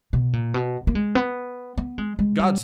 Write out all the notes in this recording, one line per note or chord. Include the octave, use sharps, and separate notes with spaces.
B2
A#2
B2
A#3
G#3
B3
B3
G#3
G#3
G3